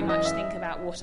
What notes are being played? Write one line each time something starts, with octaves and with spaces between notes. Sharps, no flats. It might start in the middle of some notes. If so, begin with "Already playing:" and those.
Already playing: F#2 E3 G#3
D#5
E5